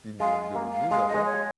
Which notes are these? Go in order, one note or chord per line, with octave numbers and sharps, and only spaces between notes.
G#3 F5
A#3
F5
G#3 F5
D#5
G#3
C#5